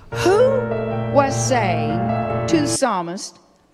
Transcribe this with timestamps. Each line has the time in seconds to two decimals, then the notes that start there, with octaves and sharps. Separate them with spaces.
0.12 A#2 A#4
0.32 A3 A4
0.51 A3 A#4
0.71 A3 E5
0.91 A#2 G5
1.11 A#2
1.30 A#2 G5
1.50 A3 F5
1.70 A3 G5
1.90 A#2 F5
2.09 A#2 E5
2.30 A#2 A4
2.49 E3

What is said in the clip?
Who was saying to the psalmist,